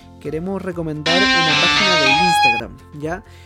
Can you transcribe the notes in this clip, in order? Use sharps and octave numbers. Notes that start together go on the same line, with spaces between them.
C4
D3
D#4
G#5